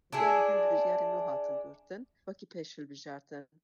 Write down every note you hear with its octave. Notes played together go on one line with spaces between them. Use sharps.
D4 E4 G#4